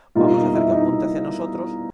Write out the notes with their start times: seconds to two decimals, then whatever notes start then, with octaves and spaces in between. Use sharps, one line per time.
0.15 B2 G3 A#3 D#4 F4
0.34 D#4
0.54 E4
0.72 D#4